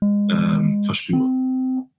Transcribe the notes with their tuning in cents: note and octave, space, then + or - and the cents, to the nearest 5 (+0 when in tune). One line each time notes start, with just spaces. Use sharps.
G#3 -25
C4 -20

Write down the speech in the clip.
ähm, verspüre.